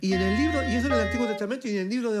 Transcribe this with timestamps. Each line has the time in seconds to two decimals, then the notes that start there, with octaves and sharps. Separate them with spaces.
0.12 E2 F4 A#6
0.90 G#4 D5 D#6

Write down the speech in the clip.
Y en el libro, y eso en el Antiguo Testamento, y en el libro de